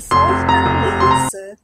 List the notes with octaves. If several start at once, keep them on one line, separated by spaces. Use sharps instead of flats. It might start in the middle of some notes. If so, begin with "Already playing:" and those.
F1 C6
C3
F1 A#5
F1
C3
C3 C6
A#5